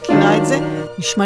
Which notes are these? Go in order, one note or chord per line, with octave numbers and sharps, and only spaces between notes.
D#3 F#3 D4 F4